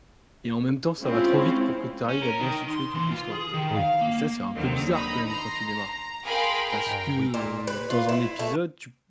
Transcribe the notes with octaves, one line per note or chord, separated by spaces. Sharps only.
G#3 C4 C#4 E4 F4
C#4
A#4
D#3
C6
E3
F4
G#4
D#3
F5
A#3
D#2 D3 D#3 F#3 C4
D#4 A#5 B5
A#5 C6
A#5
G#4 A#4 F5 G5 B5 C6
A#4 G5
A#2
B4
F4
E4
A3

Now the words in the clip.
Et en même temps, ça va trop vite pour que tu arrives à bien situer toute l'histoire. Oui. Et ça, c'est un peu bizarre quand même quand tu démarres. Parce Euh, que oui. euh, dans un épisode, tu...